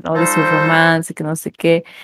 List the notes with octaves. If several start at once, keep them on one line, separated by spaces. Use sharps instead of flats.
F3 G3 D#4 A4 C5